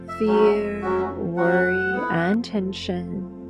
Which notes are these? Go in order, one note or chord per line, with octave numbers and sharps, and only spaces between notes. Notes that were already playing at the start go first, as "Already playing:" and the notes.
E5
F#3 A3 C#4
F#3 C#4 F#4
F#3 C#4 F#4 F#5
B3 E4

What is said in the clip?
fear, worry, and tension